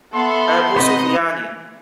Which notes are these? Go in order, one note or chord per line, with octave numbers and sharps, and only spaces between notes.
B3 A4 E5 F#5 C6
C3 D#4 B4 D#5 F#5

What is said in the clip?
埃布苏菲亚尼